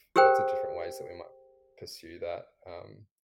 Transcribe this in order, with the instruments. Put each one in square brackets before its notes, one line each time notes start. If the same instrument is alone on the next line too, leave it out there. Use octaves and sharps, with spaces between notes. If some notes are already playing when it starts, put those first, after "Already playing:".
[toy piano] G4 G#4 A#4 C5 G5